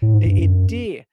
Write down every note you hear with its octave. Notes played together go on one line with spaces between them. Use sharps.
A2
G#2
G2
F#2